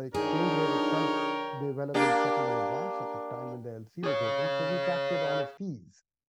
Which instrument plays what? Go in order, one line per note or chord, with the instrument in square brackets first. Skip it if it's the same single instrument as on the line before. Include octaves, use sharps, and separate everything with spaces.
[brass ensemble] D3 F3 D4 [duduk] D#4 [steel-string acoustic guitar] G#4 [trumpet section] A#4 C#5 G5
[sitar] A#3 D4 G4
[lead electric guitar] G#4 C#5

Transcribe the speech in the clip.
exchange rate itself may well have been settled in advance at the time when the LC was opened. So we tacked it on as fees